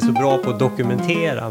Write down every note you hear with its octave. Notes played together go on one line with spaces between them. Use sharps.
A#3
G5
F#4
G#3
G#3
G2
F3
G#3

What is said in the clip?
så bra på att dokumentera